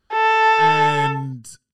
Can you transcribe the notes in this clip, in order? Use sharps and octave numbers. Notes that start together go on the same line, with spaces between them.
A4